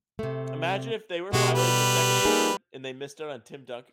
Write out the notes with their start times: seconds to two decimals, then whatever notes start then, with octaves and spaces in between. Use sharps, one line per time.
0.19 C3 A3
1.33 B2 G#3 A3 F#4 G4
1.55 G3 B4
2.25 A#3 D#4 G#4